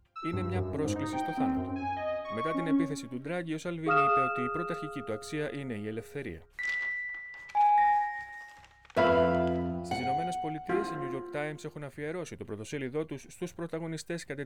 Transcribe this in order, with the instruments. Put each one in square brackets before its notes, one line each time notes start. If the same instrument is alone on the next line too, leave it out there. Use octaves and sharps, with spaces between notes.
[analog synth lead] E6
G2
F#2
G#2
D#4
G5
C4
F#2
G#5
D#5
C#6
C#4
[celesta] G#4 F5 D#6 F6 E7
[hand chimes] B6
G#5
A#6
[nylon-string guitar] F2 F5 [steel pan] B4 E5 B5
[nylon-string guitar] F#5
[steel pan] F4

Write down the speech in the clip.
είναι μια πρόσκληση στο θάνατο. Μετά την επίθεση του Ντράγκη, ο Σαλβίνη είπε ότι η πρωταρχική του αξία είναι η ελευθερία. Στις Ηνωμένες Πολιτείες, οι New York Times έχουν αφιερώσει το πρωτοσέλιδό τους στους πρωταγωνιστές κατά